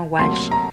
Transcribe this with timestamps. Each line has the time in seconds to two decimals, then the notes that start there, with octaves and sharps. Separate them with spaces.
0.19 D2 C3 F#3 A#3 C6
0.51 A#5